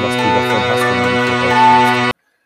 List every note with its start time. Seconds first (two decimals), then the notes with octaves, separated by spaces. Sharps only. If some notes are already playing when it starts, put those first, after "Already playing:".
Already playing: B2 B3 F#4
0.19 A4
0.50 B4
0.81 D5
1.04 B4
1.27 B4
1.50 A4